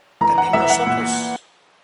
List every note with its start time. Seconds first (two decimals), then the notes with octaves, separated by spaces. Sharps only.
0.21 E3 A#5
0.38 F#5
0.53 E3 E5
0.70 F#5
0.86 A#2